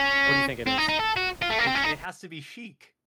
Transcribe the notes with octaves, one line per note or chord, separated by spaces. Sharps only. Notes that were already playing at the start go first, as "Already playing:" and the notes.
Already playing: C#4
C4
D#4
D#4
A4
F#4
F4
A3
A#3
C4
C#4
D#4